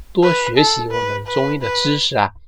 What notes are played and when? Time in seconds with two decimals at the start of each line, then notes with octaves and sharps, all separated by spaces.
0.22 B4
0.57 A4
0.91 B4
1.27 B4
1.62 B4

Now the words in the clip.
多学习我们中医的知识啊，